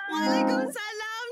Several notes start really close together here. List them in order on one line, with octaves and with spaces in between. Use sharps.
D#4 G#3 C#4 C4 F3